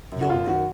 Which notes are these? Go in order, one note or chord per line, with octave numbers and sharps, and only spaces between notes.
F#2
F#4
F#2 F4
D#3 F#4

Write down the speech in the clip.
読んで。